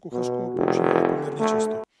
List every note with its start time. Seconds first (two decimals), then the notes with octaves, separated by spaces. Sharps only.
0.12 B2
0.53 F1
1.40 A3